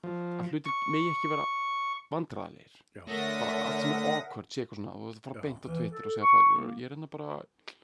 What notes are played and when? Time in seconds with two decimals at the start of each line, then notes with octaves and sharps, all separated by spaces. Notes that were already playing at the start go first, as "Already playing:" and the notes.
0.04 F3
0.66 C#6
3.07 D3 A3 A#4 C#5 E5 F#5 D#6 A#6
5.66 E3
5.91 A4
6.22 C#6
6.57 A#3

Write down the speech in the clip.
að hlutir megi ekki vera vandræðalegir. Já, bara allt sem er awkward sé eitthvað svona og það fara Já, beint á já. Twitter og segja frá því. Er- ég er hérna bara